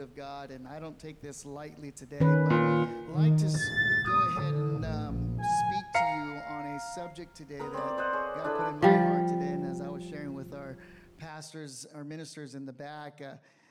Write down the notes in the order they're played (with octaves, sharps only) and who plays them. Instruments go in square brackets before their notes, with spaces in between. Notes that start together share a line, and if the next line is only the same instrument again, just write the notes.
[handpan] D#3 C#4 B4
[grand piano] A#2
[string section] D#3
A6
D#6
D3
A1
A#1
G#5
[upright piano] F5 A#5 C#7
[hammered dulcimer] B3 A#4 A#5
C4 D5
A#4 C5 D#5 F#5
G#4 C#5
D4 E4 A4 B4
[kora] F3 G3